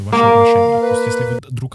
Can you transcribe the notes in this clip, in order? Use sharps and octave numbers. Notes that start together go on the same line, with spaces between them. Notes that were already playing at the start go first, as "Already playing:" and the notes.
A#3 F5
B4